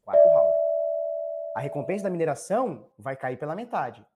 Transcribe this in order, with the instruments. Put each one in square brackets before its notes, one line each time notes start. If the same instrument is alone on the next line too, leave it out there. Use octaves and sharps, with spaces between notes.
[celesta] D5 E5